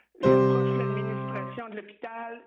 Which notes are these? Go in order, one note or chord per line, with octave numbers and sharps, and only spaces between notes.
C3 G3 C5